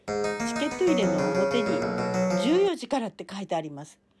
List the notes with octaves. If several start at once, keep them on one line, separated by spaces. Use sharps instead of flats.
G#2
D#4
A#3
D#4
B3
F#3
F2
C#3
C#3
C#3
A#2
B1
B2
F#3
F3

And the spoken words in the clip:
チケット入れの表に 14時からって書いてあります。